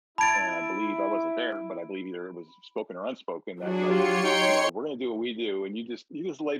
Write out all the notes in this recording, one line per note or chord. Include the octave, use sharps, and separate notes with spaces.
E4 A5 B5 G#6 A6 D7
F#3 D4 F#4 G#4
F4 G4 C#5 C6 C#7
D#4 G5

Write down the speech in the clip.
and I believe I wasn't there, but I believe either it was spoken or unspoken that like you know we're going to do what we do, and you just you just lay